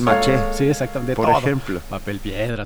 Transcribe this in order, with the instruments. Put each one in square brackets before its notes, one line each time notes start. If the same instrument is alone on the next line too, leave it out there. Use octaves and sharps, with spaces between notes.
[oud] G#3 A#3 C#4 [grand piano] A4 F5 [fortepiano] C#5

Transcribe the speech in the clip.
maché. Sí, exactamente. de Por todo. ejemplo. Papel piedra,